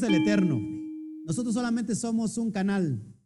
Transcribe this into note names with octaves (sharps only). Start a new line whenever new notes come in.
D#4 D7 G7